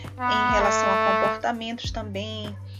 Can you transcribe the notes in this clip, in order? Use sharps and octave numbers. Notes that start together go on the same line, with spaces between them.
B3
A3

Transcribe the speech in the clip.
em relação a comportamentos também,